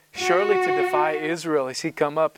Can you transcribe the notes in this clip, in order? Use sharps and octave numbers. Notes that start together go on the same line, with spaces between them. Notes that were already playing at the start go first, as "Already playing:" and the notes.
F#4